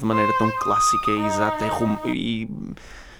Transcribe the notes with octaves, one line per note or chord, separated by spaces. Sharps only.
C5
D#6
D#4